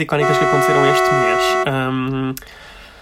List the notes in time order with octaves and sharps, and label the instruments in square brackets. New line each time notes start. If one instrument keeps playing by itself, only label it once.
[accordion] F#4 E5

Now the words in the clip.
icónicas que aconteceram este mês. Um,